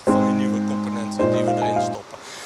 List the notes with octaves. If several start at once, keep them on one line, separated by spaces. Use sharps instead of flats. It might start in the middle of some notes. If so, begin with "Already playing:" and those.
G#2 G#3 C4 C5
A#2 G#3 D#4 C5
D#5
F5
G#5
F5